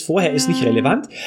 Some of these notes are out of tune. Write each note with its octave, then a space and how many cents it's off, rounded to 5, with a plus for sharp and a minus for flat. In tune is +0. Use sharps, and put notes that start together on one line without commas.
C4 -15